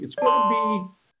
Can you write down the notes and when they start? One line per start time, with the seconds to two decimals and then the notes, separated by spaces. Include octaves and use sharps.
0.18 D5
0.22 A5
0.26 C6